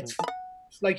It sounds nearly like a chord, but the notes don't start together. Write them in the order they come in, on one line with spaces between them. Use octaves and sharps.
A5 B5 F#5